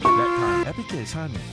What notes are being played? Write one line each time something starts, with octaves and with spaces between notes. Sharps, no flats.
F4 G4 C#6